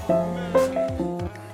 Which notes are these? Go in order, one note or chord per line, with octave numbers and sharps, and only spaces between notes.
F3 E5
C4 C5
E5
F3